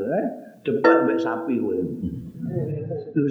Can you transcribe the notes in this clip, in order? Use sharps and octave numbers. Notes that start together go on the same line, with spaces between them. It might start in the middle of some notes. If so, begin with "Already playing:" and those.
E4 B4 D#5